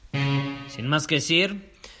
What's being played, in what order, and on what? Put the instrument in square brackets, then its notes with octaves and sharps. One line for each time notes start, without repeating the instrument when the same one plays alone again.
[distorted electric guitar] C#3